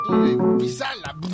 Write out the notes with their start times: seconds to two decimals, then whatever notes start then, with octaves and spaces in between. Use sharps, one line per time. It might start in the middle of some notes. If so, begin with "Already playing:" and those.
Already playing: D6
0.09 F#3 A3
0.24 B2
0.39 F#3 A3
0.54 B2